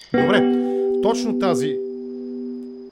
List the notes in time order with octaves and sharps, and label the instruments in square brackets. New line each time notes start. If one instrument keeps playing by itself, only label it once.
[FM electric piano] B3 G4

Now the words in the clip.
Добре, точно тази